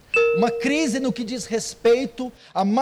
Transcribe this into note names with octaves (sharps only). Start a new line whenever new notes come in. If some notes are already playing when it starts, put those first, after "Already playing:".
A#4 E7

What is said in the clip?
uma crise no que diz respeito à,